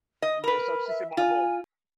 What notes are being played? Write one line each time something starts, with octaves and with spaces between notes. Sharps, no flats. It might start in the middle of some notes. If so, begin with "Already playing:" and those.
D#5
A#4 B4 B5
E5
F4 G#5